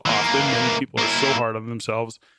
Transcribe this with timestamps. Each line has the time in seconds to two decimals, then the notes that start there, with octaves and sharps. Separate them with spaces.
0.06 E3 A#3
0.98 A#3 E4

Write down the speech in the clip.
Often, many people are so hard on themselves.